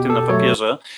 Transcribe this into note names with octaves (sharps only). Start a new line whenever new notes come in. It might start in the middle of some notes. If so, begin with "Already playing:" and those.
Already playing: B2 G4
A4
F#3 A3 C#5